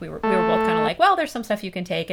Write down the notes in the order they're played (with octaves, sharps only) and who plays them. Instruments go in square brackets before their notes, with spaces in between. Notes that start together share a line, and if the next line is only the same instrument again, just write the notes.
[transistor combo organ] A3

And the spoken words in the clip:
we were we were both kind of like, well, there's some stuff you can take